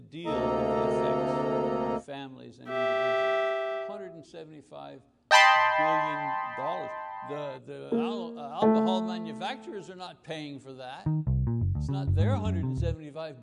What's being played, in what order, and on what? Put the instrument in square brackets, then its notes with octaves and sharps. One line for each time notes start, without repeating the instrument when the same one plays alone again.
[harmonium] D2 C3 A#3 A4 D#5 A#5
[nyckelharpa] G4 E5
[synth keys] D#5 G5 A5 B5 C6
[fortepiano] A#3
A3
[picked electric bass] D#3
C2
A#2
F#1
D2
C#3
F#1
G#2
G2
F#2
C3
D1